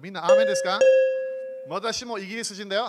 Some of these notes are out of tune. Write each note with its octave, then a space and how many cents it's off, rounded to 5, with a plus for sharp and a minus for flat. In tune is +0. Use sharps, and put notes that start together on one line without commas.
C5 +40
C5 +5